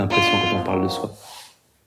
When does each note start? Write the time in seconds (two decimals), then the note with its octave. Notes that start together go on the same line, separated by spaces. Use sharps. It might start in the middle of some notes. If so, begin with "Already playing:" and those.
Already playing: D3
0.10 B2 F4
0.26 D3
0.56 F3
0.72 D#3 F#3